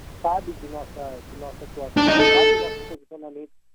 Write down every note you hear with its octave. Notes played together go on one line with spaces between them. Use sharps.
D4
D#4
A4